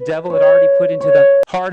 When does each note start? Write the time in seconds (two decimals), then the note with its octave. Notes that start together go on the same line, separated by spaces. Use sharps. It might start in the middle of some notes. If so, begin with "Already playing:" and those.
Already playing: B4
0.30 C#5
1.00 C#5